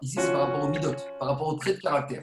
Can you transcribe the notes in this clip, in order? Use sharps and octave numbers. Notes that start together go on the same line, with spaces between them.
F3 C#4 F#4